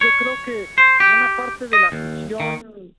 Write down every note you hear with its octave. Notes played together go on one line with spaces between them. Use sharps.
C#5
C5
G4
D#5
D#2
D#3